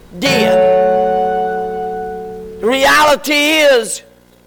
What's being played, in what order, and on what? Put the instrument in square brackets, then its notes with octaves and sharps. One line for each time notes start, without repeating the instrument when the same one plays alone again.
[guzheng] F#3 A3 [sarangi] F#5